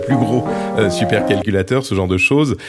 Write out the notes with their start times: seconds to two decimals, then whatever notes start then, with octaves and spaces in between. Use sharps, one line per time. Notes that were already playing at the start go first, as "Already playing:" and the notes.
Already playing: G4 G#4 A#4 C#5
0.11 D#3 F5 G#5
0.46 G3 A#3
0.81 F3 D#5 G5
0.99 C#5 F5
1.17 C4 D#4 C5 D#5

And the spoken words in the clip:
plus gros euh, supercalculateur Ce genre de choses?